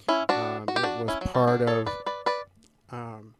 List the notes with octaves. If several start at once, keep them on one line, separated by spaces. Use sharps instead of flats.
C#4 E4
D4 F#4
F#4
G4
D4 F#4
C#4 E4
F#3
G3
D4 F#4
A4 C#5
B4 D5
B4 D5
B4 D5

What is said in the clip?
Um, it was part of.